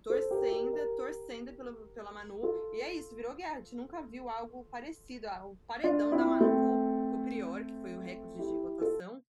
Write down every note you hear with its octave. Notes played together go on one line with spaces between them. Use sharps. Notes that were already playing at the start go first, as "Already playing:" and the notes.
A4 C5
G4 A#4
G4 A#4
G4 A#4
F4 A4
D4 F4
C4 E4
A3 C4
E4 G4
F4 A4